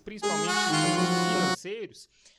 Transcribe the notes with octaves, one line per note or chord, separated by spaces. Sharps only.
G#3 G#4
F#4
D#3 F4
F3
F#3 F#4
F#3